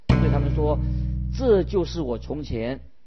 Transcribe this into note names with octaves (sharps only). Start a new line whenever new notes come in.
B1 D3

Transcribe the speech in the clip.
对他们说：这就是我从前